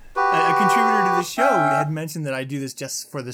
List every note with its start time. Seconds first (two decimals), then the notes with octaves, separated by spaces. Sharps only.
0.16 F#4 G4 B4
1.38 C#4 E5 G5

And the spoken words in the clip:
A, a contributor to the show had mentioned that I do this just for the